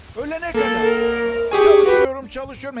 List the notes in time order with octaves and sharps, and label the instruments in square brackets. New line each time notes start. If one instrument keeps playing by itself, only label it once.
[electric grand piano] A#3 [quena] A4
[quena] A#4
[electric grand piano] G4 G#4 G#5 [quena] C#6
[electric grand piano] F#4 G4 [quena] B4